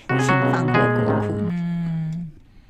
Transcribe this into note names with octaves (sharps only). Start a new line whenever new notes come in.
C#2 C3 D#3 F#4
G#4
F#3 F#4
C#2 C#3
F#4
C2 A#2 G#3 G#4
C#2 C3 D#3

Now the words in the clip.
请放回国库。”嗯，